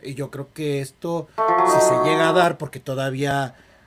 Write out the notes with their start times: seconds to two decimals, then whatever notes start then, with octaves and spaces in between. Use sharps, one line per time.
1.38 A3
1.48 F3
1.58 F#3
1.69 D#4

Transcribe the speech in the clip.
Y yo creo que esto, si se llega a dar, porque todavía